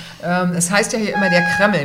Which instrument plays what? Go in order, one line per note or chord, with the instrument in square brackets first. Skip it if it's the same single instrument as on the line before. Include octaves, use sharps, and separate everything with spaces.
[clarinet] G#5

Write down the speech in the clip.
Ähm, es heißt ja hier immer der Kreml.